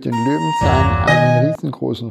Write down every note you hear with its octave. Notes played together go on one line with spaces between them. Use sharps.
A#5
G#1 E2 G2 A#2 F#3
B2 D#3 D#5 G#5